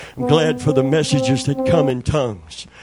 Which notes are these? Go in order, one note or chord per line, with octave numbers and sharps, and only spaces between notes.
B3
C4
C4
C4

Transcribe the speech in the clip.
I'm glad for the messages that come in tongues.